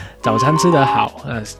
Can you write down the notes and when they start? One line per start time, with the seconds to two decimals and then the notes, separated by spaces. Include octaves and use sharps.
0.24 C#4 G4 C6
0.40 C#6
0.56 A#5
0.72 G#5
0.87 C#4 A#5